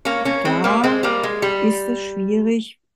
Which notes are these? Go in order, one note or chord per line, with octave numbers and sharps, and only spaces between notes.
A#3 C#4
A#3 C#4
G#3 C4
G3 A#3
G#3 C4
G3 A#3
G#3
G3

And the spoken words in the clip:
da ist es schwierig,